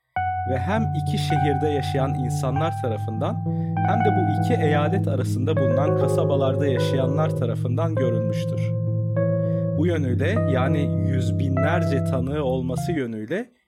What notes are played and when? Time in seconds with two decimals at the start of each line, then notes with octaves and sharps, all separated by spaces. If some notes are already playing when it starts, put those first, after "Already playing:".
0.16 F#2 F#5
0.46 F#2
0.76 D3
1.07 D3
1.30 F#5
1.36 F#2 G5
1.66 F#2
1.96 D3
2.26 D3
2.56 G#2 G5
2.86 G#2
3.17 E3
3.46 E3
3.76 G#2 G5
3.85 F#5
3.93 F5
4.00 F#5
4.07 G#2
4.37 E3
4.66 E3
4.96 G#2
5.26 G#2
5.56 D#3 C#5
5.71 C5
5.86 D#3 F#4
6.01 G#4
6.16 G#2
6.47 G#2
6.76 D#3 B4
7.06 D#3
7.36 A2
7.66 A2
7.97 E3 C5
8.27 E3
8.56 A2
8.87 A2
9.17 E3 C#5
9.46 E3
9.76 G2
10.07 G2
10.36 E3 D#5
10.67 E3
10.97 G2
11.27 G2
11.57 E3 E5
11.87 E3
12.18 E2
12.46 E3
12.76 C#3 F5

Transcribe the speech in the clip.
Ve hem iki şehirde yaşayan insanlar tarafından hem de bu iki eyalet arasında bulunan kasabalarda yaşayanlar tarafından görülmüştür. Bu yönüyle yani yüz binlerce tanığı olması yönüyle